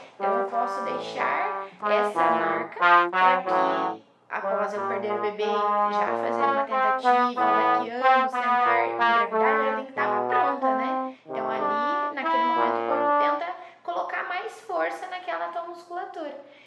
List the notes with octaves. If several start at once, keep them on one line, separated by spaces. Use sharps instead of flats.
G3
G3
A2 E3
G3
G#3
A#2 E3
F3
F#3
A2 E3 F#3
G3
A#2 G3
G#3
G#3
A#2
C#4
C4
B3
A2 E3 B3
C4
B3
A#2
A#3
A3
B2 G#3
B3
C4
C3 D#3
D4
E4
A#2
D4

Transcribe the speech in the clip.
Então eu posso deixar essa marca para que após eu perder o bebê e já fazer uma tentativa ou daqui anos tentar engravidar, eu já tenho que estar pronta, né? Então ali, naquele momento, o corpo tenta colocar mais força naquela tua musculatura.